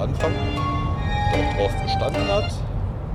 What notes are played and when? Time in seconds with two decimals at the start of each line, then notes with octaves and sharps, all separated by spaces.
0.20 G#3 D4 F5
0.57 C#6
0.96 G#5 A#6 D7
1.33 D3 D4
1.72 G5
2.14 D4 D#5 F5 F6